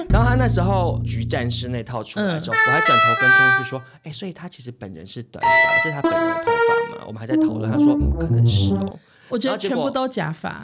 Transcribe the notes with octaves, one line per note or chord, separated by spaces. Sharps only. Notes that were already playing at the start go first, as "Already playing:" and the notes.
A#1 F2
A4
E5
G4
E5 A#5 B6
E4
A#4
D#4
A2
D4
C#2
E3
A#2
G2
G3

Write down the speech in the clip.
然后他那时候局战士那套出来的时候，嗯、我还转头跟钟旭说：“哎，所以他其实本人是短发，这是他本人的头发嘛？”我们还在讨论，他说：“嗯，可能是哦。”我觉得全部都假发。